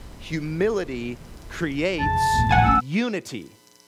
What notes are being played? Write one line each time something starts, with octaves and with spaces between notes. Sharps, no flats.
F2 C#3 A5
A2 B3
A2 E3 F#5 G#5 A5
A3 C#4 E6